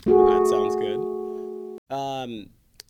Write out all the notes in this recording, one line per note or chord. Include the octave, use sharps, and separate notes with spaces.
A3 F#4 G#4